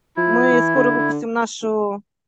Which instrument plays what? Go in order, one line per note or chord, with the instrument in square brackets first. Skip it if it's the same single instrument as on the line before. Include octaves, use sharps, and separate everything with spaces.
[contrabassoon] F3 [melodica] E4
[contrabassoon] E3
D3
D3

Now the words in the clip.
Мы скоро выпустим нашу,